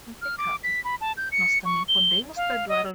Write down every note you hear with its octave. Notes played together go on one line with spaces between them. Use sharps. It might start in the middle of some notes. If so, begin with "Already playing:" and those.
F6
D6
B6
B5
A5
G6
C#7
C#6
G7
F5
D#5